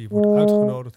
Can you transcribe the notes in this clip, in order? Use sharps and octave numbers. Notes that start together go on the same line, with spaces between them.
G#3